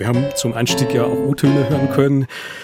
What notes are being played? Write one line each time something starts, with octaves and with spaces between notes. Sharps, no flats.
F#3 E4 C5 G5
A2 C#3 C4 A4 A#5
F#3 C#4 E4 F4 C5 E5
G#2 C3 A#3 C#4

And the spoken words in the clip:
Wir haben zum Einstieg ja auch O-Töne hören können.